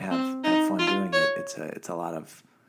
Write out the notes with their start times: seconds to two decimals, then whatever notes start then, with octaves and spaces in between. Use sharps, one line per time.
0.11 C4
0.44 D#4
0.79 F4
1.13 C#5